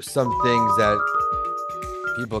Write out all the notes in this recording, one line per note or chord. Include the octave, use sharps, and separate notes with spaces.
F#4 B5
D5 D#6
D5 B5
G#4 D#6
D5 D6
G#4 F6
A#4 D#6
D5
F4
D5
F#4
F#4
D5 F6